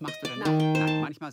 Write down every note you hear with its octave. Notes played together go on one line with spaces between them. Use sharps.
D#5
D5
D#3
G5
C5
A5